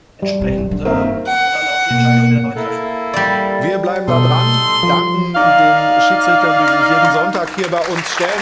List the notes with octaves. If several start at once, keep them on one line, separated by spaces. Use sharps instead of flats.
G3
D2 C3
D#1 F#2
D3
G1 D#3 A#3 C4 A#4 E5
F#5
B2 A#3
A#3 E4 A4
G3 D5
B2 D#4 A4 C6
F3
D#4 D5 F5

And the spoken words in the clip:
entsprechend ähm, dann auch die Entscheidung wieder neu treffen. Wir bleiben da dran, danken den Schiedsrichtern, die sich jeden Sonntag hier bei uns stellen,